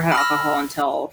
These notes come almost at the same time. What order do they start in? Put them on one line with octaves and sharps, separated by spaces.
B5 F6 A#6 E6